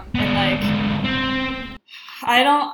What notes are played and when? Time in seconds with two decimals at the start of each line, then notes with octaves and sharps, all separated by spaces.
0.15 B3 D4
0.61 G#2 D3
1.04 C4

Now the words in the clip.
Um, and like, I don't.